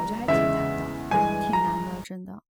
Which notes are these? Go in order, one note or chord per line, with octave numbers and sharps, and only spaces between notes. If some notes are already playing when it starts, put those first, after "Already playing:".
Already playing: G1 G2 G3 A#3 A#5
E2 C#3 G#3 E5
G2 E3 G#3 G#5
A#5